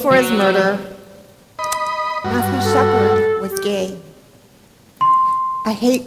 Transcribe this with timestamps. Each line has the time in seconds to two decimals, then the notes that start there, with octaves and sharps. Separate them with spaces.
0.11 F#3
1.59 D#5 B5
2.25 G2 F#4
2.64 A4
3.50 G4
5.01 C6